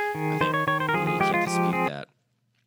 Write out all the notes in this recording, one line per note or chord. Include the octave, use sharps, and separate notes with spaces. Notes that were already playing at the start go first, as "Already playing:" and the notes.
Already playing: G#4
D#3
D#3 C5
C#5
D#3 C#5
C5
A#4
F3 G#4
G#4
G#3 G4
F4
F3 G4
C4 G#4